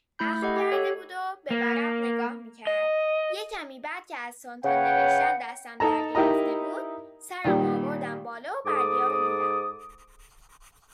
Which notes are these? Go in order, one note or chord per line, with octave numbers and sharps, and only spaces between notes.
A3 E4 B5 G6
G4 A4 D#5 F#5
G4
G4 A4 C#5
A#3
D#5
C#3 B4 C#5 F#5 G5
D#4 A4 A5 A#5
D#4 E4 G4 A#4 D#5 A#5
A#2 D#3 G3
G#2 A4 D6 D#6